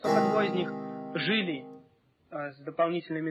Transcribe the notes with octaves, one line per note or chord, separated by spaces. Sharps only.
C3 D#3 E3 G#3